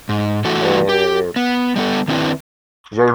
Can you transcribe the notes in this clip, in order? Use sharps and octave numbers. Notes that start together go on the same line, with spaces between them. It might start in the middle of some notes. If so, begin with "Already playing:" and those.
G#2
E3 A3 F#4 A4
G4
B3
G3 B3 A4
D#3 C4 D4 E4 B4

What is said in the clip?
É, Jair